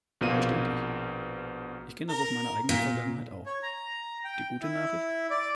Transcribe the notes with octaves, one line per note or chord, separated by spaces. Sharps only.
A#1 B2 A#3 C4 F4 D#7
A#4
A#2
C#5
A#5
G5
E4
D5